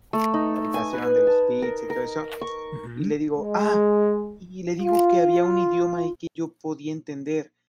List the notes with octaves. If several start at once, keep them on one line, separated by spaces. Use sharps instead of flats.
A3
D#4
G#5
B4
A5
A#4
A#4
C#6
G#3
F4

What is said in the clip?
la habitación de los pits y todo eso, y le digo, ah, y le digo que había un idioma ahí que yo podía entender.